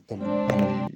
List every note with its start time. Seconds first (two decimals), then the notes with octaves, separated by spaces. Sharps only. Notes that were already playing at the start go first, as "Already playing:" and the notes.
0.21 G#3 C4 D4
0.47 C3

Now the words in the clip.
en el